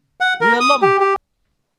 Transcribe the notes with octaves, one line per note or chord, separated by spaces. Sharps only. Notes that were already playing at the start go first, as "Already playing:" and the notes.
F#5
A#4
D#6
G4
G4